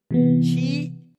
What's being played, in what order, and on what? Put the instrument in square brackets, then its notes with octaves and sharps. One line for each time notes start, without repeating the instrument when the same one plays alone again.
[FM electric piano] C3 E3 B3